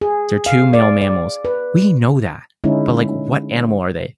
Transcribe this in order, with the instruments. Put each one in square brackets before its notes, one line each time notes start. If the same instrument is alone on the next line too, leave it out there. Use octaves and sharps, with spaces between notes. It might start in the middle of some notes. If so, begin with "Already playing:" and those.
[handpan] G#4
F5
D5
D5
B4
D3 G#3 C#4 D#4 E4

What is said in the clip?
They're two male mammals. We know that, but like, what animal are they?